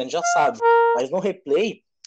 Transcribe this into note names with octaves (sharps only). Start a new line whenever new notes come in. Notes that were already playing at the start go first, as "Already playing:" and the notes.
F5
A#4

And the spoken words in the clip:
A gente já sabe. Mas no replay,